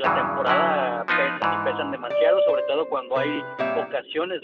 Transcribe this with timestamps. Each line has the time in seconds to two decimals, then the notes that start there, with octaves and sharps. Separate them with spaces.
0.04 E2 G2 C#3 E3 F#3
0.47 F#2 D3 F#3 E4
1.08 F3 B3 D#4 F4
1.42 G#2 E3
2.10 D5
2.49 C5
3.15 C3 B4
3.58 A#2 G3 A#3 C4 C#5 E5